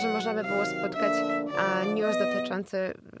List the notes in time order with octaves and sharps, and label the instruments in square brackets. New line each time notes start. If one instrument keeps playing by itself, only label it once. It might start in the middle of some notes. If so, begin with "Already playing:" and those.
Already playing: [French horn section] E2 B2 F#3 [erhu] F#5
[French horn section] C3 D#3 F#3 [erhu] F5
[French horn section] D2 D3 F3 A#3 D4 [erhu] E5
[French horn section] D2 D3 F3 [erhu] D5
[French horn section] E2 B2 F#3 B3 [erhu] D#5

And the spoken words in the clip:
że można by było spotkać news dotyczący